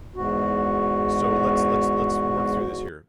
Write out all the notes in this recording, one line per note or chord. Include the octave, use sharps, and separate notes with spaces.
E2 G#2 F#4